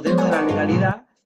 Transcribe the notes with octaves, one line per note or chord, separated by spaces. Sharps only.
F3 G#3 B3 C5 C#5
A#4 D5 F#5 G#5
B4 D#5 F#5 A5 C#6 D6
G2 G#3 F4
A#2 C#3 F#3